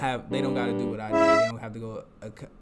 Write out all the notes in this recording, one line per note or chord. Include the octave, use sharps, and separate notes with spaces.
G2
C#3 E4 E5